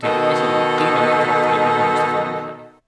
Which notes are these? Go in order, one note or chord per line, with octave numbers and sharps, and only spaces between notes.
B2 D#3 A4 D#5